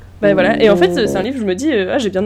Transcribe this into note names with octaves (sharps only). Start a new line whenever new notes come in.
D#3
D2
F3
C#2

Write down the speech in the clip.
Bah voilà, et en fait, c'est un livre, je me dis, euh, ah, j'ai bien